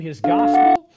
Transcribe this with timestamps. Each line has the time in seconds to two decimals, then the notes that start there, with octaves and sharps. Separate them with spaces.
0.24 D4 F#4 A4 F5
0.39 F5
0.54 D4 F#4 A4 F#5